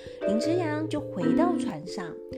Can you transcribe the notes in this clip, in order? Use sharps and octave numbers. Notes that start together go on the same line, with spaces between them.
D#4 F#4 G4 A#4 D5 E5
A#2 G#4
B3 C#4 E4 G4 A#4 B4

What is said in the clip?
林之阳就回到船上，